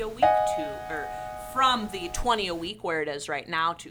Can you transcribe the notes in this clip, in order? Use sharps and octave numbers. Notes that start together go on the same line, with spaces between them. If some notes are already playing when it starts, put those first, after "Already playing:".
D#5 F#5 G#5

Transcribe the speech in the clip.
a week to, or from the 20 a week where it is right now to